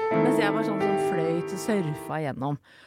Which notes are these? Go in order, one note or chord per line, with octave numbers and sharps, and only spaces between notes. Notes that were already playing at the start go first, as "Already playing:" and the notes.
Already playing: A4
D#3 A3 C4 E4
G4